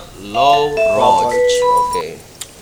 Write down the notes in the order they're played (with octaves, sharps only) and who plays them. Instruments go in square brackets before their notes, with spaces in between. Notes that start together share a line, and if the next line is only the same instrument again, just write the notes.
[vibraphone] F5
A4
E5
A5
B4
B5